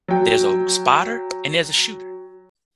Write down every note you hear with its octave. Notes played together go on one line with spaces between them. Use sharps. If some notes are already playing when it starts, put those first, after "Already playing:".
F#3 G5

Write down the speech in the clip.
There's a spotter and there's a shooter.